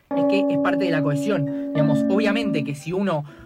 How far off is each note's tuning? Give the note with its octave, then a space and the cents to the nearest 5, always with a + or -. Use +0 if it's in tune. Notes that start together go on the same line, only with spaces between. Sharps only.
C#4 +10 B4 -5 D5 -30
A3 +30 C#4 +0 D5 +15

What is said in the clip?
es que es parte de la cohesión. Digamos, obviamente que si uno